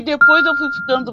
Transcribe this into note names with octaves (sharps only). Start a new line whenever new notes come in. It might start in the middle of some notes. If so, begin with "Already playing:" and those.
F6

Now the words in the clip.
depois eu fui ficando